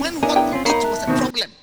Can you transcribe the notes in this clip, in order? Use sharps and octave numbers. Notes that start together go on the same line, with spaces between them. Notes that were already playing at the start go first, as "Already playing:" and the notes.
B3 D4 E4 A#4 G#5
C#3 A#4 G5
C4 C#4 F4
B3 D#4 A#4 C#5 F5 B5
E5 A5 F#6
B2 D#3 C4